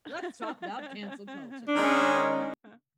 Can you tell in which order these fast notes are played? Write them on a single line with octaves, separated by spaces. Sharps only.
D4 D#3 G#3 C#4